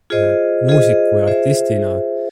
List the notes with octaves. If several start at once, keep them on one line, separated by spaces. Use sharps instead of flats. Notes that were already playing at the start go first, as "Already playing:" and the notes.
F4 G#4 C5 D#5
F4 G#4 C5 D#5
F4 G#4 C5 E5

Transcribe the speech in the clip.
äh, muusiku ja artistina